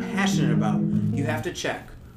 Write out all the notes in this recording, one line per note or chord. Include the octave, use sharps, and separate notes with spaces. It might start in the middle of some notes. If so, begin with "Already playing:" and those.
Already playing: F#3 A#3
G3
D#3
G#3
E3
A2
A#3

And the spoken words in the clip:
passionate about, you have to check.